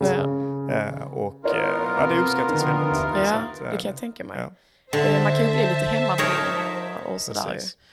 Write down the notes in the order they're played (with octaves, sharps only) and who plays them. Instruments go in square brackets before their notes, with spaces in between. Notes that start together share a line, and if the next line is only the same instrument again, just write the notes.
[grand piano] C#3
[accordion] B3 F4 A#4 [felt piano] E4 C#5 F#5
[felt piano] C3 D6
D3 D#3 F3
D#2 E5
A6
[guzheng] D3 [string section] C5 E5 A5
[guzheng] D#4 A#4 C#5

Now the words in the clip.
Ja, Eh, och eh, ja, det uppskattas väldigt. ja att, det kan jag tänka mig. ja. Det, man kan ju bli lite hemmablind och, och sådär.